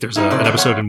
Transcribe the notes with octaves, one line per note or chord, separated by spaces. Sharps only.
G3 D#4 E4
A2 C3 D#4 D5
E2 D3 G#3 A3 D4
E2 F3 C#5 F#5